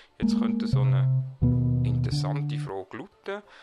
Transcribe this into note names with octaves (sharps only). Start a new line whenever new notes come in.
G#3 A#3
C3
D#2 B2 B3
D3